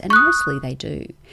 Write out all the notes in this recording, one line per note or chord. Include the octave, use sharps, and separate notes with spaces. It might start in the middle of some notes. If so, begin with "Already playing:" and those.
C#6 D#6 F#6